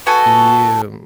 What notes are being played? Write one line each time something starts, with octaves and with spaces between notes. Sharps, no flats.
B3 F#4 A4 G#5